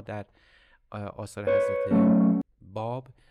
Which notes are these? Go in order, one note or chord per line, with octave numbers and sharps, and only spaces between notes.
B4 C#5
F#3 A3 C#4